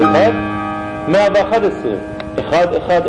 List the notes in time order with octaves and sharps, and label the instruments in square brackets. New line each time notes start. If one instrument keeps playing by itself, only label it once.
[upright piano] G#2 G5 D#6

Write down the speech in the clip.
אחד, מאה ואחד עשרה. אחד, אחד,